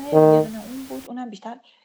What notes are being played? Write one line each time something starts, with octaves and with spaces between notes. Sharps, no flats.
D#3